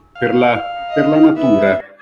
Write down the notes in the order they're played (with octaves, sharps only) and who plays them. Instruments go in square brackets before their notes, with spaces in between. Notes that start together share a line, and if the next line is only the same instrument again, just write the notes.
[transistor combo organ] F5
[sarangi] D#5
[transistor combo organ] B3 [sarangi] E5